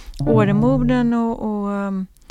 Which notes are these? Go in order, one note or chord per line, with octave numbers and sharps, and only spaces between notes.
C#3
D4
B2
D3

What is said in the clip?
Åremorden och, och eh,